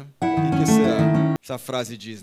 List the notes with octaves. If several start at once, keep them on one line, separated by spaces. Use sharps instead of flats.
E4 F#5
D#3
C#4
A3
E4
D#3
C#4